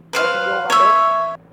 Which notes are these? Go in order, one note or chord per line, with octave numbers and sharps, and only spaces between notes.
B4 C5 F5
C#5 E5